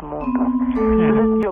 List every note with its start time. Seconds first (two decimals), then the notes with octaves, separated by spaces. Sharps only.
0.21 B3 C4
0.75 A3 A4 D6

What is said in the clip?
mundos. Entonces yo